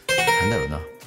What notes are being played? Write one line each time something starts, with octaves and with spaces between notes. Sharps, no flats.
C5
F#4
A#4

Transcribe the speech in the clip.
なんだろうな。